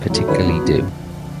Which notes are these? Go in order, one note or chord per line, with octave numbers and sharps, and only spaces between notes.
F#3 A3
D3 B4 C#5
F#3 B3
C#3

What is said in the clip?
particularly do.